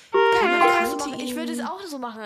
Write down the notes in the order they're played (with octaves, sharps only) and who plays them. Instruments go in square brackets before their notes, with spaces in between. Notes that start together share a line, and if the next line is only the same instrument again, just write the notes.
[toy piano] G4 [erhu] A#4
[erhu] F4
[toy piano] A#4 G5 C6